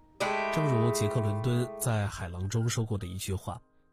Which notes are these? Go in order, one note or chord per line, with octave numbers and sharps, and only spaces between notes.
G#3 A3 E4 G4